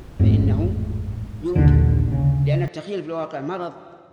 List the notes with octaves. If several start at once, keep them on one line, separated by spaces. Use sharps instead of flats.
A1 F2 G#2
A#1 D#2 D3
C#3